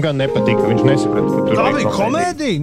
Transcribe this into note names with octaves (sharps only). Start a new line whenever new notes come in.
G#4
A#4
A#2 G#3 C4 C5
G#4
G4
F4
D#4
G4
F4
G#4
D3 G3 C4 A#4
C5
C5
D5
A#2 G#3 C4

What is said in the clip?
gan nepatika, viņš nesaprata, ka tur Tā bija bija komēdija.